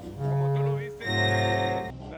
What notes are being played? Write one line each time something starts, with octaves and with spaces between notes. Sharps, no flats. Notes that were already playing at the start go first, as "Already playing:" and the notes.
C#3
G#2 C3 F#3 A3 F4 C5 A#6